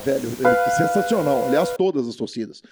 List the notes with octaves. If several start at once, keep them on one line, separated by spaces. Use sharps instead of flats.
B4 F5